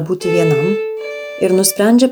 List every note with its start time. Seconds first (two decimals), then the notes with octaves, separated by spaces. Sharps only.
0.20 A4
0.98 D5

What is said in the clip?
būti vienam ir nusprendžia